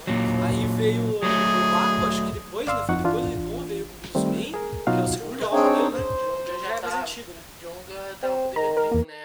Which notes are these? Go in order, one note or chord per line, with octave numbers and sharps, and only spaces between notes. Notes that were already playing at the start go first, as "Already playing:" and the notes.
A#2 F#3
F#3 A3 G#4
D5 F5 C6 E6
F2 D#4 F#5 C#6
E3 D4 F4
D#3 G3 A3 C4
G#4 A#4
B2 F#3 D#4 F4 F#4 F5
C4 D4 D#4 G#4 C#5 G5
C5
C4
D#3 A#5
A#4
E2 A#3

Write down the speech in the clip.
Rincon, Aí veio o, o Baco, acho que depois, né? Foi depois do Rincon, veio com o Bluesman, que é o segundo álbum tava, dele, né? Jonga Jonga já já é mais antigo, né? Jonga tava com o DV Tribo, né?